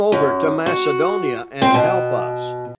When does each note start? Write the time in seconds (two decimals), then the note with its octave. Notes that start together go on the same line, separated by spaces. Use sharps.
0.12 F#2
0.66 F#4
1.62 C4
1.74 B2